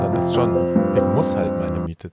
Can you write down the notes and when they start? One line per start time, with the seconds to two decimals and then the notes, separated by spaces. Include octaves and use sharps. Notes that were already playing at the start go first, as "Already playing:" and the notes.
Already playing: F2 C3 F4
0.13 F2
0.34 F2
0.55 C4
0.76 G2
0.97 C4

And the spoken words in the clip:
dann ist schon, ich muss halt meine Miete